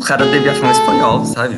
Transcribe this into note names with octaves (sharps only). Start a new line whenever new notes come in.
A3 C#4 F#4 G#4
A4
C3 E3 A3 D4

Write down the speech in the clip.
cara devia falar espanhol, sabe?